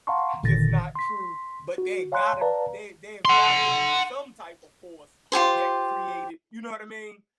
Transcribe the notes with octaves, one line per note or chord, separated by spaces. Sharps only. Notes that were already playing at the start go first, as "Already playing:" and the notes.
F5 F#5 A5 A#5 C6 C#6
G1 A#2 D3 D#3 A6 A#6
C6 B6
F#4
C#5 F5 G#5 A#5 C6 F#6
B4 D5 F5 A5 A#5
F#5 C6
F4 G4 G#4 C5